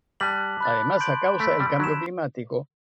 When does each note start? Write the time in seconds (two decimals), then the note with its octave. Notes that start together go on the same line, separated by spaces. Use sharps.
0.20 G3 A5 D6 F#6 B6 F#7
0.60 B5 F#6 A6
1.00 C6 G6 D7 F#7
1.39 A3 B5 E6 B6 D7
1.60 G3
1.80 F#3 G6 B6 E7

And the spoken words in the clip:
Además, a causa del cambio climático,